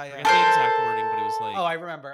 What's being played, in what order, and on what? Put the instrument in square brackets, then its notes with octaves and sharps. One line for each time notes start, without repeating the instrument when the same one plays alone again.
[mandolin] A4 A#4 C5